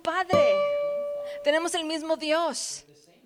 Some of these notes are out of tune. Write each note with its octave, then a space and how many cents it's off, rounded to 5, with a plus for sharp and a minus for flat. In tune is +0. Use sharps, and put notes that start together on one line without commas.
D5 -25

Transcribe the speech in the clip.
Padre. Tenemos el mismo Dios.